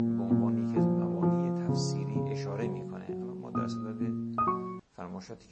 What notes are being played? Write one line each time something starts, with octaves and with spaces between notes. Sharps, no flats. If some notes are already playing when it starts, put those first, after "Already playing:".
Already playing: A#2
A#2
F3
F3
C#3
C#3
F#3
F#3
A#2 D#6
A#2
D#6
F#3 C#6